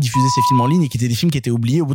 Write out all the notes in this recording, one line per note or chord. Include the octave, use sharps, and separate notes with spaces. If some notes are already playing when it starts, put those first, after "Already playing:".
B5
B5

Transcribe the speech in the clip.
diffusait ses films en ligne et qui étaient des films qui étaient oubliés au bout